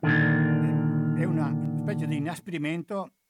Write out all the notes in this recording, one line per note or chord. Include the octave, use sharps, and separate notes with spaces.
A#2 D3 D#3